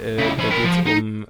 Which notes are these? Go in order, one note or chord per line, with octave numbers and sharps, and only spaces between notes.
C#3 E3
F3 B5
E4 A#4
F3
D#4